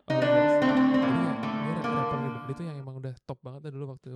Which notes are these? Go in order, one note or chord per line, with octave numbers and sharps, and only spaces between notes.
D#4
D3 D4
A3 C4
D4
C4
C4
A2 A#3
D3 A3
D3 A#3